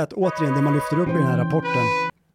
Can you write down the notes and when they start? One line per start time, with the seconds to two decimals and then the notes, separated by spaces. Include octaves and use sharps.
0.23 B4 C#5 D#5
1.06 E3 C#4 C5 G5
1.64 B4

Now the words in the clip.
är att återigen, det man lyfter upp i den här rapporten,